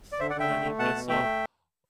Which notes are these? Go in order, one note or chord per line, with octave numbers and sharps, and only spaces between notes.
D5
D3 C5 E5
D5 F#5
D3 E5 G5
A3
A3
B2 F#5 A5
B2
A3 E5 G5
A3